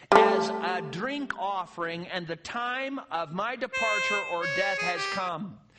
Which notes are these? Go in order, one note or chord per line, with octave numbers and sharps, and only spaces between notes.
G3 A3
C5
C#5
G#4
G4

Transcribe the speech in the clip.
as a drink offering and the time of my departure or death has come.